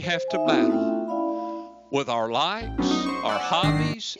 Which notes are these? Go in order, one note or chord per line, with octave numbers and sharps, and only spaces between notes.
C5
D#4 E5 G#5
B3 C4 D#4 E4 F#4 A4
A3 C#4 F4 E5 G5
E4 D5 F5 B5
A1 G5
F#3 A3 B3 C#4 D4
D#4
C5 C#6
D5 F#5 G#5 E6
G#1 D#3 D4 A#6 C7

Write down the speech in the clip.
have to battle with our likes, our hobbies,